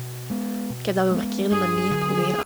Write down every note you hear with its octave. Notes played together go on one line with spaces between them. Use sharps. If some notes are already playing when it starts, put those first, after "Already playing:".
Already playing: B2
G#3 B3
B2
G#3 B3
G2 G#4
D3 F#3